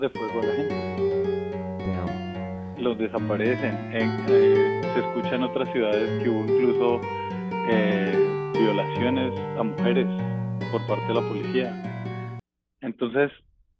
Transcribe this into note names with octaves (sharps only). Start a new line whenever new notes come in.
A#4
F#2
G#4
F#2 F#4
G4
F#2
G#4
F#2
F#4
F#2
F4
F#2
F#2
A2 D#4
E4
A2
F4
A2 F#4
F#4
G4
A2
A4
F3 A4
F3
F3
G#4
A2
G#4
D3 G4
F#4
G2
A#4
F#3 B4
A#4
F#3 E4
F#4
G#4
D3 G4
D3 A#4
G2
D3
F#3
A#2
A#2 B4
A#4
F#3
G#4
F#3 F#4
F4
A#2 E4
F#4